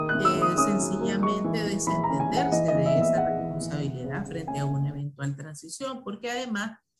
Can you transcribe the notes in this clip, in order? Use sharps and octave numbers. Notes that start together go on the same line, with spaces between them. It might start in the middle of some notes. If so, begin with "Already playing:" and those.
Already playing: D#3 D#6
F#6
D#3
E6
D#3
D#6
C#4 D#6
F#3
A#3
G#3 C#6
E3
E3
E3 B5
A#5
C#4
G#5
E3
F#5
E3 D#5
D#5
E3
E5
B3
E5
B3 F#5
E3
E3
C#3
C#3
C#3
C#4 G#5
C#3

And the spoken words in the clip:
eh, sencillamente desentenderse de esa responsabilidad frente a una eventual transición, porque además